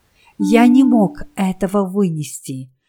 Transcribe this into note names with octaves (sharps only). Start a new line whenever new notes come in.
D4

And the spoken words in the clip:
Я не мог этого вынести,